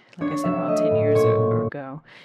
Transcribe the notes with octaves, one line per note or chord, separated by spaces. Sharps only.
D4 C#5
F#3 E5
A3 D#5
A2
A#2 C#5
A#2